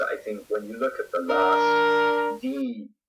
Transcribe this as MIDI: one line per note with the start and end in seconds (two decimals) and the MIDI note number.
1.29 2.33 62
1.29 2.33 70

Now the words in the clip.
I think when you look at the last, the